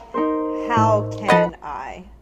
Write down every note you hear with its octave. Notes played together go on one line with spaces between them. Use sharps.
D#4 A#4 C5
A2
F3 A4 D#5 F#5 B5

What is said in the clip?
how can I?